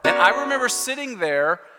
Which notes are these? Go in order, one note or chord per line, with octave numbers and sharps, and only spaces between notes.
B3 C#4 F#4 A#4 D5